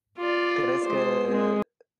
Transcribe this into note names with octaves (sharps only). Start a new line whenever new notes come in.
F4 D5
G#3 C5
G#3 C4